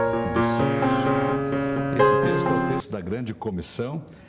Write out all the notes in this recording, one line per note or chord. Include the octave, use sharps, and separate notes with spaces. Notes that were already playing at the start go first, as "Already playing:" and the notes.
Already playing: A#2 A#4 C#5
A#2
A#2
C#3
C4
C#3
C#3
C#3
C#3
C#3 G#4 C5
F3
C4